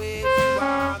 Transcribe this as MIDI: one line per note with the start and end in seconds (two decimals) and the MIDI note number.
0.24 0.57 72
0.61 0.89 61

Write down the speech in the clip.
is you are